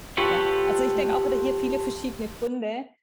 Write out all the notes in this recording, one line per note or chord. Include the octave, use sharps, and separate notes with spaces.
F4 G4 A4 B4 C#5 F#5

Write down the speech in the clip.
Ja, also ich denke mhm. auch wieder hier viele verschiedene Gründe.